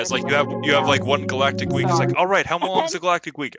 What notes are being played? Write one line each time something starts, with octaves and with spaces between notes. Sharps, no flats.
A#2 F#3 C#4 G#4 C5
G#2 F#3 C#4
C3 F#3 C#4 F4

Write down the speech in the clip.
It's like you have you have like one galactic week. It's like all right, how long is the galactic week?